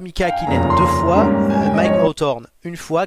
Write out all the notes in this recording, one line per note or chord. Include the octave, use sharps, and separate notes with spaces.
F5
G5
G#5
F1 D#2 C#3 F3 A#5
A#5
C6
A#5
G#2 G3 A#3 C#4
G#5
G5
D#5
F3 C4 C#5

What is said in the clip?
Mika Hakkinen deux fois. euh, Mike Hawthorne une fois.